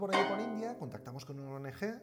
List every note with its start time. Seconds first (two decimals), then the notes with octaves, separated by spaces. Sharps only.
0.13 C3 D#4 F#5 C6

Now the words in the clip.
por allí por India, contactamos con una ONG,